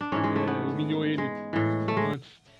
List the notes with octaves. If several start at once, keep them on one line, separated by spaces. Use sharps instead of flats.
D4
G#2 E3 C#4
G#3
A3
B3
G#3
A2 E3
A3
G#3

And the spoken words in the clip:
é, humilhou ele antes.